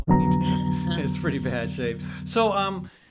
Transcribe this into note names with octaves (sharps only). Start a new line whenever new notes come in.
C2 F2 D3 F#3 B3 A#5